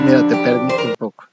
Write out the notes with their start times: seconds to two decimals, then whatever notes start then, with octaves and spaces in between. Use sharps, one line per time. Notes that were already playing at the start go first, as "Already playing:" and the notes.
Already playing: F2 D3 G3 D4
0.34 G4
0.69 C5
0.78 A#4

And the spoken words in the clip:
mira, te perdiste un poco.